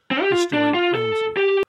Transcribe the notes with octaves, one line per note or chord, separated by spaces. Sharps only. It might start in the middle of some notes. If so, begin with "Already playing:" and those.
C4
G4
F4
D4
F4
A4
G4